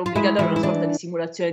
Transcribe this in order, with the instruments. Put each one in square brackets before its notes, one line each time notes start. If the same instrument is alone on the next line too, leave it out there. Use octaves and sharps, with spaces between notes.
[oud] F4
[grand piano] G#3 [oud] E4
[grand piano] E3 [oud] E4
[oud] E4
[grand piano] E3 [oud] D4